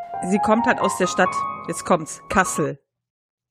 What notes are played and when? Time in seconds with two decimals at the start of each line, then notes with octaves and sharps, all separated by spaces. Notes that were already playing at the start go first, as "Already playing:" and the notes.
Already playing: F5
0.14 G5
0.36 G#5
0.58 A#5
0.70 A#5
0.81 C6
1.03 D#6
1.25 C#6
2.32 D#6
2.46 C#6